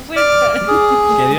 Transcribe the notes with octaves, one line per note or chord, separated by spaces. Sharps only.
D5 D6 F6
G#4